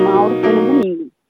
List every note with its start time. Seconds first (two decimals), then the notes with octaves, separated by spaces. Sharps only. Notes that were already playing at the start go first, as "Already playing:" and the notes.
Already playing: B2 F#3 A#3 D#4
0.14 B2
0.43 F#3 A#3 D#4